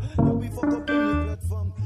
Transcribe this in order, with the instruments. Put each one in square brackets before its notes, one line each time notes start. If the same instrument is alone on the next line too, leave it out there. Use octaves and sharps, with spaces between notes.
[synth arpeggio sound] C#3 E3 A#3
D4
[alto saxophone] D4 [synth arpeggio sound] G6